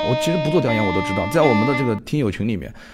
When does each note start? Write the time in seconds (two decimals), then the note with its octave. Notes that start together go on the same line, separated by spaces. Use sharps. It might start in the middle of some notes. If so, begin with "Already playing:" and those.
Already playing: D#4
0.66 D4
1.41 D4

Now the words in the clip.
我其实不做调研，我都知道，在我们的这个听友群里面，